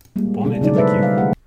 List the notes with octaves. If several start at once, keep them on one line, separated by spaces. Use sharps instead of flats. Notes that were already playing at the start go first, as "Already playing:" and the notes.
G3 G#3 A#3
B2 D4 E4 G#4
C#3 F#3 D#4 D5
G3 G#3 A4 B4 C5 E5
G3 F5
D#3 A3 G4 F#5